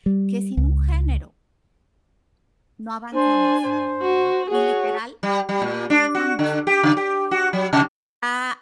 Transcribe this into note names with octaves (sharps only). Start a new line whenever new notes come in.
G3
C#2
D4 C5 G#5
C5
F#4
F#4 G#4 C#5
G3
G3
A#2
D4
F#4
D3
G4
C#3
G4
F#4
F#3
C3